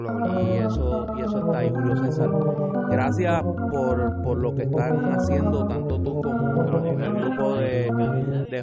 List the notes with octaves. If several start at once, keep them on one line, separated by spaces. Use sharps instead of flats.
A#3
F#3
A2
A3
D2
A3
A3
G#3
E3
B2
C4
C3
D#3
G3
D3
G3
B3
G#2
G#2
F3
F#2
A#3
A#3
F2
F2
C#3
C#3
C3
D#3
B3
F#3
F2
G#3
F#2
D3
F2
D3
A#3
C#3
E3
E3
C#3
G#3
C4
G#3
A#2
A#2
A#3
C3
C#3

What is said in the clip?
lo hablamos. y eso y eso está ahí Julio César gracias por, por lo que están haciendo tanto tú como el grupo de. De